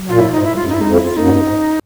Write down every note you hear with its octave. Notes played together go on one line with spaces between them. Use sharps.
A#2 F4
A2 E4
D#4
G#2
E4
F4
F#2
D#4
G2 E4
F2 D#4
E4
F4
F#2 D#4
G2
G#2